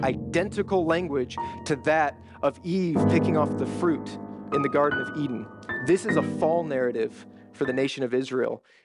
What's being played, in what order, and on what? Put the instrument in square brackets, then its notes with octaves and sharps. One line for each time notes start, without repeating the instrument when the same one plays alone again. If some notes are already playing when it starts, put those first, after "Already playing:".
Already playing: [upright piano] F1 D#2 D#3 G3
A#5
G#1 G2 D#3 G#3 B3
D#6
F#6
A6
G#2 D#3 G3 B3 A#6
A6